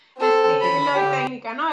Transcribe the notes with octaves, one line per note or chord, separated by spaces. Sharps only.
C4 A4
B5
G4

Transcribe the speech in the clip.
estilo y técnica, ¿no?